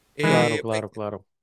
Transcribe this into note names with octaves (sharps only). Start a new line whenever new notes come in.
E3 G#3